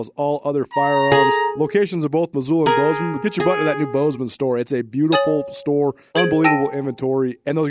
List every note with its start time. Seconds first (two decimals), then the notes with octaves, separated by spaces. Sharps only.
0.73 A#5
1.12 G#4
2.66 G#4 A#4
3.40 G#4
5.12 C#5 G#5 D#6 A6 F#7
6.16 G#4 C5 G#6 D7 F#7
6.44 G5 A5 E6 A#6 D7 D#7